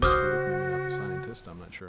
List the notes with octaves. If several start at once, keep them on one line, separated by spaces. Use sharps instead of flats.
C#3 F#4 C5 D6 D#6 F6